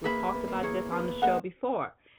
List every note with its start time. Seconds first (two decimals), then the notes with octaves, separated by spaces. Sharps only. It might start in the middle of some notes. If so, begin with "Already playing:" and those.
0.04 A#3 G#4 B4 E5 B5
0.19 A#3
0.34 B3
0.48 A#3
0.63 A#3 E4 G#4 C#5
0.92 B3
1.22 A#3 G#4 B4 D#5 F#5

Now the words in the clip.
We talked about this on the show before.